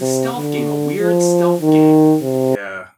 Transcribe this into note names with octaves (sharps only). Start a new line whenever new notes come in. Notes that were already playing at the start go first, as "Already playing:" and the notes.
Already playing: C3
D3
F3
D#3
C3